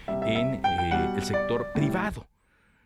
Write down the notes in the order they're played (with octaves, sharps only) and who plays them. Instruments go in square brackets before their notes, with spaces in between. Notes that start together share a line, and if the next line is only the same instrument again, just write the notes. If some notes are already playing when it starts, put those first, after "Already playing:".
[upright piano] C3 G3 E5
E5
E5
G5
G5
B2 G3 F#5
D5
A2 E3 G3